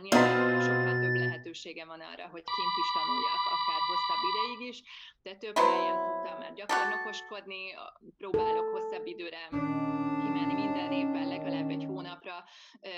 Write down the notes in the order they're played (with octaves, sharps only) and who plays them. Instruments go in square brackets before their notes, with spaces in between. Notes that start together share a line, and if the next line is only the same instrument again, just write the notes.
[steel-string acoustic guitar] B2 [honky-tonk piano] B3 C4 F4 [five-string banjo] D4 D#4 B5 [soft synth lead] A6
[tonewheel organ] B5 D6
[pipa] F#3 B3 C4 E4
F#4 G4 A4
[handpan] A4
[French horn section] D#3 C#4 [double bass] D4